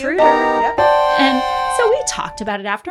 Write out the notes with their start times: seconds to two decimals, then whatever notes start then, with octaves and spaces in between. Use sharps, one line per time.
0.18 B3 D#4 G4 A#4 D#5 A#5
0.78 C5 D5 F#5 G5 A5 C6